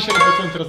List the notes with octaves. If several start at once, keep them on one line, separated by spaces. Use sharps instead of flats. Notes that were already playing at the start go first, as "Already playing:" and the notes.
C#5
F5
C#5